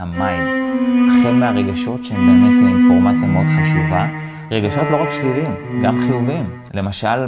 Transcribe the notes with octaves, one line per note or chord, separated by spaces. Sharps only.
C4
B3
B3
B3
D#3
D3
B2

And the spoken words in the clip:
mind, החל מהרגשות שהם באמת אינפורמציה מאוד חשובה, רגשות לא רק שליליים, גם חיוביים. למשל,